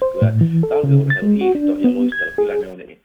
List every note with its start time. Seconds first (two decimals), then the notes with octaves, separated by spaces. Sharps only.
0.02 C5
0.22 A2
0.41 E3
0.63 A4
0.83 C#3
1.10 A6
1.22 G#3
1.41 F#4
1.55 D4
1.84 B3
2.12 G#6
2.38 G#4